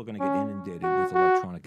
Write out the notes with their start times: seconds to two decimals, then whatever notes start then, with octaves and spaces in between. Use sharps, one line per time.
0.20 C#4
0.83 F#4
1.15 F#4